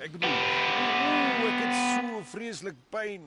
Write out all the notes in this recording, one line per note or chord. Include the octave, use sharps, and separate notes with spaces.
B3 G4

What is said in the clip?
Ek bedoel, ooh, ek het so vreeslik pyn